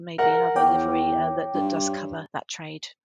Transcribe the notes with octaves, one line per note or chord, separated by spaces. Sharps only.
A#4 F#5
E2 C#5 G5 D6
G2